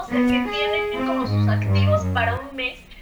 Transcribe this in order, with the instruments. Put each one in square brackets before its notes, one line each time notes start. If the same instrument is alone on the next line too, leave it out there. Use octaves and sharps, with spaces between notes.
[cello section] B3
G#4
C4
G#2
G2
F#2